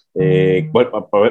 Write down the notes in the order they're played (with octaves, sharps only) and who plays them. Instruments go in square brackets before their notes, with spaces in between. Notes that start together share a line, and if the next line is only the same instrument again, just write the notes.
[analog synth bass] D#3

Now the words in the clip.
Eh, bueno,